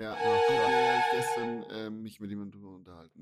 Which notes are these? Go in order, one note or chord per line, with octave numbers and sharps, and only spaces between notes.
A#4 F#5 G#5 A5